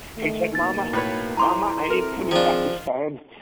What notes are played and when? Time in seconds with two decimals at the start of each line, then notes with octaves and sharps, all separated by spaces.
0.17 D#3 A3
0.53 B2 A#3 D#4 A6
0.93 A2 B4 C#5
1.37 F2 E4 A#5 C6 D6
1.90 C4 E4 A4 A#4
2.31 D#3 F3 C4 D4 F4 G#4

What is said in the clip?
he said, Mama, Mama, I ain't coming back this time.